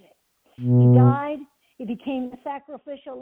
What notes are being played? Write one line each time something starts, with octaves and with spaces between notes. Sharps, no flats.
B2